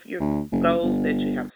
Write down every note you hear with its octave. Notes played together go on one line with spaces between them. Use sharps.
D2
F#1
G1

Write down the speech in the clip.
your goals that you have